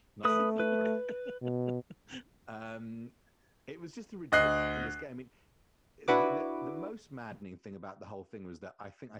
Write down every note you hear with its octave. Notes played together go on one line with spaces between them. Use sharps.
A3 B4 D#6
B4
B2
D2 D#5 F#6 C7
D4 E4 F#4 B4 D6